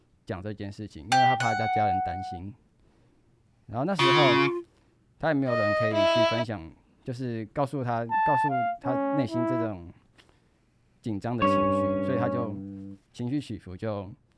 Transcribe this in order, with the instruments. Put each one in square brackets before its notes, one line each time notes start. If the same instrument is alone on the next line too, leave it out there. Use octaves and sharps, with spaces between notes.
[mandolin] G4
F#5
[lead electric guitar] C#3 [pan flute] F4
[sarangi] D#5
E4
[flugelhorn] A5
F5
C#4
E4
[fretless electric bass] G2 [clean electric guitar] C#4 C#5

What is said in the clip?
讲这件事情，因为他怕他家人担心。然后那时候他也没有人可以去分享，就是告诉他，告诉他内心这种紧张的情绪，所以他就情绪起伏就。